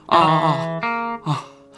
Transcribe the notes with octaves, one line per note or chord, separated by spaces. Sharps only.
E3
F#3
E3
A#3